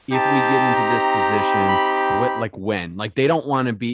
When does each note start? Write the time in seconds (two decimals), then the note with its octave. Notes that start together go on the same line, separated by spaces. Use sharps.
0.12 C4 D#4 G4 A5
0.74 A#5
1.35 B5
1.65 B5
1.95 B5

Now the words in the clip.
if we get into this position, what like when like they don't want to be